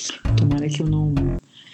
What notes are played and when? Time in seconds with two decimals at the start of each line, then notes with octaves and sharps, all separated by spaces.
0.25 A2 C#3
0.51 D3
0.86 G#1
1.17 F1 F4